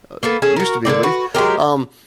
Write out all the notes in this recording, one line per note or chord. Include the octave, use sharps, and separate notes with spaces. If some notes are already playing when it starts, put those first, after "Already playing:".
A#3 B3 A4
C#4 G#4 A4
F#4 A#4
D3 A#3 C4 D5
F#4 B4
F#3 G#3 G4 A#4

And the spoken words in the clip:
Uh, used to be at least. Um,